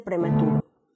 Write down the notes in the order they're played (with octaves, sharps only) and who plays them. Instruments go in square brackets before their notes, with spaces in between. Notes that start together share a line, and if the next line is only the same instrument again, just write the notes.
[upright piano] D3 [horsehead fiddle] A3
[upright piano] B2
D3